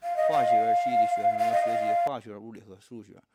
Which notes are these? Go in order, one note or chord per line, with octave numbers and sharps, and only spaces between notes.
F5
D#5
F5
F5
D#5
F5